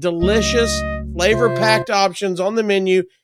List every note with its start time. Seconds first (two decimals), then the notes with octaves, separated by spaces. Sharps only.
0.22 C#2 F#3 A3 D#5
1.32 C3 F4 C5 E5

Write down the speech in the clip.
Delicious, flavor packed options on the menu